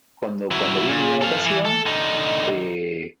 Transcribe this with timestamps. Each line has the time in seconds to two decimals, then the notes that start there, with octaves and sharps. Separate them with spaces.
0.51 F#3 E4
0.89 A#2
1.22 A4 F5
1.45 E3
1.65 A4
1.86 D3 D#4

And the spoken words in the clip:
cuando, cuando viene de vacación, eh,